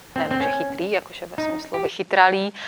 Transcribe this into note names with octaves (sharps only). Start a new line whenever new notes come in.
C4
C4
C#4
D#4
G4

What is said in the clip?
Nejenom, že chytrý, jakože ve smyslu vychytralý,